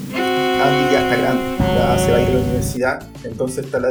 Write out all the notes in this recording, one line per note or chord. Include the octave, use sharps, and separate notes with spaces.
C4 F#4
G#1 C#2 G2 F#3